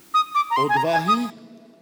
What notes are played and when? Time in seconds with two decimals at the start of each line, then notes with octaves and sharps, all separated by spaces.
0.14 D#6
0.35 D6
0.50 A#5
0.56 C6
0.69 G#5
0.77 A#5
0.93 G#5
1.08 D#6